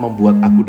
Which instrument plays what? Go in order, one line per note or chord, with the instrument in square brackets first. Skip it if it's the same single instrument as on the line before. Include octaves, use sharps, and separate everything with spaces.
[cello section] G#3